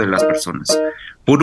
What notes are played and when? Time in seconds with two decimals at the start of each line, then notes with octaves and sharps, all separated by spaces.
0.18 D#4 A#4 D#5
0.69 D#4 A#4 D#5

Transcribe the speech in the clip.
de las personas. Por